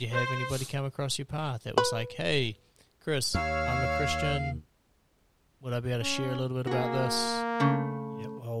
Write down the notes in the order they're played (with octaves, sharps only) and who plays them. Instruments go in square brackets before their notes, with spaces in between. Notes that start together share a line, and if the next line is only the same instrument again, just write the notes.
[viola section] C5
[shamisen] B4
[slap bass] D#2 [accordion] C#5 E6 F6 [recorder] F5
[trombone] C#4
[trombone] A#3 [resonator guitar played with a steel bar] F#4 G#4
[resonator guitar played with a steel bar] C#3 A3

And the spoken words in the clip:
you have anybody come across your path that was like, hey, Chris, I'm a Christian. Would I be able to share a little bit about this? Yeah, well,